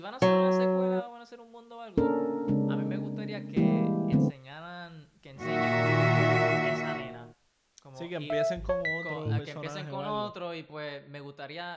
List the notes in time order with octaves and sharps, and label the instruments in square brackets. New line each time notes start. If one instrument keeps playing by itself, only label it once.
[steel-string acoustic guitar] F#3
[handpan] A#3 C#4 D4 A4 A#4
C#3 G#3 C4 D4
E3 G3 G#3 A#3 E4 G4
D3 F#3 A3 B3 C4
[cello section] A#2 D#3 F#4 E5
[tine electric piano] E5
G#1
C#5
B6
A2